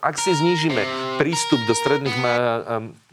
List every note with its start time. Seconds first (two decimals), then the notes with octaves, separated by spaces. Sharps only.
0.18 A#4
0.70 C3
1.33 A#4
2.06 B3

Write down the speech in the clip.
Ak si znížime prístup do stredných